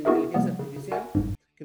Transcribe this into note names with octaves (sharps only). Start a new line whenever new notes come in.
B3 E4 F#4 G#4 A#4 E5
C3 F3 G3 A#3 B3
C#3
C#3
F#4 A#4 E5 F#5 G#5
G1 C2 F2 G#2